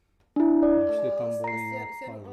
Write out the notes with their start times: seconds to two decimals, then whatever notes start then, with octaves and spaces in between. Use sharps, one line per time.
0.36 D4 E4
0.63 D5
1.44 A#5 C7